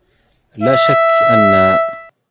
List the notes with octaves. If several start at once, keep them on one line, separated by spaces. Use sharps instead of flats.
E5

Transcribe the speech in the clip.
لا شك أن